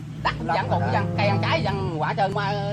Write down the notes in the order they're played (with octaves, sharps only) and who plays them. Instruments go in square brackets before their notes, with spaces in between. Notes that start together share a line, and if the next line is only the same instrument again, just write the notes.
[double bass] B1
G#2 F3
A2 E3
G1 D2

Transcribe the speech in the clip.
đất vẫn còn của dân cây ăn trái dân quả trơn mà